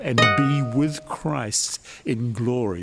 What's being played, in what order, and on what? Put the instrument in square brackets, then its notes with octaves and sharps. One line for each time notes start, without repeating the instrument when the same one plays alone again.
[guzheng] D#5 F#5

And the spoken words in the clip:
and be with Christ in glory.